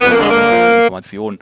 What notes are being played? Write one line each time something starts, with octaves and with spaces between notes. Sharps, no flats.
F2 B3
A#3
D3 G#3
D3 A#3
F3